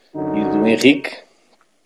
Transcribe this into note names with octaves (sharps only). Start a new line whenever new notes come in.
F#2 D3 D#4 F#4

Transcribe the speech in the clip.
e do Henrique.